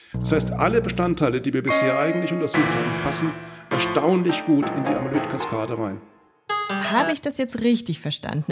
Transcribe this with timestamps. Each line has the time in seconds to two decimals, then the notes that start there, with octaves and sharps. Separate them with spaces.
0.14 B1
1.68 C#4 D#5 C#6 C7
2.54 D2 A#2 E3 B6
3.71 A2 F3 F4
4.29 A3 D4 D#4 A4 G5
4.62 G#1 A#2 E3 F#3 G#3 E6
4.84 B3 C4 D#4 C#5 F5 G#5
5.13 A2 C3 D#3 E3 A3 G#4
5.40 F#4 A#4 F#5 G#5 A5 C6
6.50 G#4
6.70 G3
6.84 E5
6.99 E3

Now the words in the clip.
Das heißt, alle Bestandteile, die wir bisher eigentlich untersucht haben, passen erstaunlich gut in die Amyloid-Kaskade rein. Habe ich das jetzt richtig verstanden?